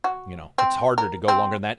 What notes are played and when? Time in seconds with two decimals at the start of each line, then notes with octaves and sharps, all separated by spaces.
0.04 F#4
0.58 C4
0.98 A#4
1.28 C4